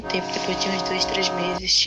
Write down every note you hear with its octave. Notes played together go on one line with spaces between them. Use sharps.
C#3 F#3 D#4